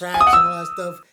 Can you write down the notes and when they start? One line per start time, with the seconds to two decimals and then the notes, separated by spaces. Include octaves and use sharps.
0.14 G#5
0.21 D#6
0.27 F#5
0.33 E6